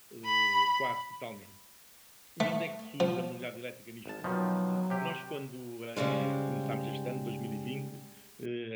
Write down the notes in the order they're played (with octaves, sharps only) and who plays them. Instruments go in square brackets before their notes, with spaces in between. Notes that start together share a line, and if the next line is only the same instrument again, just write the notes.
[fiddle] B5
[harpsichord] A3
F3
[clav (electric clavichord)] G#1 A5
[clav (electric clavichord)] B2 D#3 F3 [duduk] F#3
[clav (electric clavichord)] C3 G4
[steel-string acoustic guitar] G#2 C#3 G3 G#3